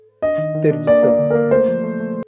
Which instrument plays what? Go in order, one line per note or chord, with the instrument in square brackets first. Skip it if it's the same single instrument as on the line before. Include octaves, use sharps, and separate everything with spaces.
[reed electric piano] D4 [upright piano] D#5
[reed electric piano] D#3
D#3
D4
[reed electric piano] A#3 [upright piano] D5
[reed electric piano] A#3
[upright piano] D5
[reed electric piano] D3
[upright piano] A#4
[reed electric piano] A#3
[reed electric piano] A3 [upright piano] C5
[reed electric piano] F3
A3
A3